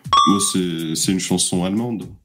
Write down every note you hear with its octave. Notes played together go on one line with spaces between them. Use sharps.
C#6 D6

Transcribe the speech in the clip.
Moi, c'est c'est une chanson allemande.